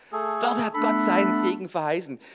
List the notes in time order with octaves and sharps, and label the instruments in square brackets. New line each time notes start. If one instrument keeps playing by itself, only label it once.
[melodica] A3 G#4 A4
[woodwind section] A3 B3 D4 [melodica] A4 B5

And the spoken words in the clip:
Dort hat Gott seinen Segen verheißen.